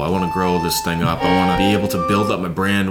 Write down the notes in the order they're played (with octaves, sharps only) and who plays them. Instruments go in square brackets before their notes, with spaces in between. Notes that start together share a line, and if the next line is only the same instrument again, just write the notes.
[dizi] A5
[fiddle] C#4 A#4 [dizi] G5
[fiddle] C4
[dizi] D6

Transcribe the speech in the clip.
I want to grow this thing up. I want to be able to build up my brand.